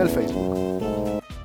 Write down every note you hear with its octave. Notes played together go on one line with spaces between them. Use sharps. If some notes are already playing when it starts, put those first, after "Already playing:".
Already playing: E2 A3 B3 C#4 A4 B4 C#5
F#2
G#2 A3 A4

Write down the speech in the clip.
el Facebook.